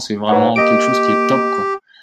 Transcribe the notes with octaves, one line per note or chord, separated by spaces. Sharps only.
G#2 B4 C#5 F#5
A#3 G4 D#5 D7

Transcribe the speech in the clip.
C'est vraiment quelque chose qui est top, quoi.